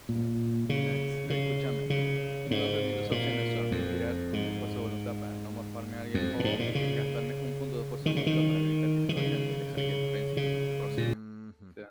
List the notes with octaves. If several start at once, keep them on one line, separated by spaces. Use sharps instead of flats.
A#2
C#3
C#3
C#3
G#2
A#2
F2
G#2
F2
A#2
G#2
A#2
C#3
D#3
C#3
D#3
D#3
C#3
C#3
C#3
A#2